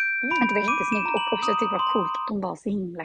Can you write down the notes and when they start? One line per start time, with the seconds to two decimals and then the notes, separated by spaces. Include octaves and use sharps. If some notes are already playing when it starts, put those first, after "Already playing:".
Already playing: G6 D7
0.31 B5 D7
0.68 D6 D#7
0.92 E7
1.06 A#5
1.17 F#7
1.43 D#6
1.79 C6